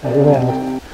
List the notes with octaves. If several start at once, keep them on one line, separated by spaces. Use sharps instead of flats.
C3 D5
C3
C3 G5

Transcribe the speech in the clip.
Ja, det her.